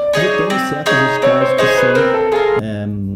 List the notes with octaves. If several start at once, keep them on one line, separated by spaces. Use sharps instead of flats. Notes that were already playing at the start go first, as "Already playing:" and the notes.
Already playing: D5
D#4 G#4 C#5
C4
D#4 G#4 C#5
C4 C#5
C5
D#4 G#4 C5 C#5
B4
C4 A#4
A4
F4 G#4 A#4